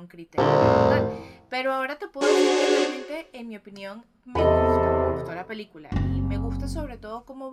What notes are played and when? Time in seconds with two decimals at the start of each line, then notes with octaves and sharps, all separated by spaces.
0.38 C2 A#2 D3
0.61 D#1 F2 A2
2.21 D4 F#4 G#4 C5 C#5
4.35 E2 C3 A4 D#5 B5
5.92 F#1 C4